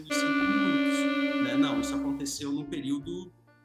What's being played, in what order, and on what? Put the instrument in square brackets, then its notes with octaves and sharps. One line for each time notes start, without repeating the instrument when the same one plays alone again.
[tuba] C#4 [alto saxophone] D4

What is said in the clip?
em cinco minutos, né? Não, isso aconteceu num período